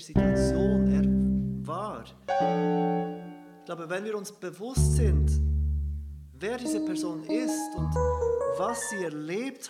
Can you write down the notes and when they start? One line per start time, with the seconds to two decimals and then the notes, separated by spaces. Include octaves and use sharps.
0.16 C2 G3
2.28 C#5 F#5 G5
2.40 F3 D4 A4
4.77 D2
6.65 D#4
7.29 D#4
7.49 G#5
7.78 D#2
7.96 B4
8.21 A#4
8.41 C#5
8.69 A#5
8.82 A6